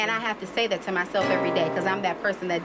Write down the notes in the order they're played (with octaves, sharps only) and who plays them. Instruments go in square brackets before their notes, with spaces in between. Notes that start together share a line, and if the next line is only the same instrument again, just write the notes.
[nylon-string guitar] C3 C#4 [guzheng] G#3 A#3 E4 [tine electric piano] G4 B6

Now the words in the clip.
And I have to say that to myself every day because I'm that person that